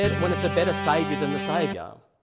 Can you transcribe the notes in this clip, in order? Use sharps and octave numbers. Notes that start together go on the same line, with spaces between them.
F#2 C#3 G3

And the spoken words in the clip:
when it's a better Saviour than the Saviour,